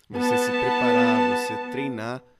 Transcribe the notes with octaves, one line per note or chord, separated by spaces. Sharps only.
B3 A5